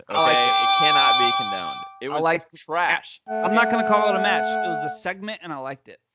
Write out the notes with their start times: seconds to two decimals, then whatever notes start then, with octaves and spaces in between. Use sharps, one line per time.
0.15 G5 D6
3.29 A3 F#5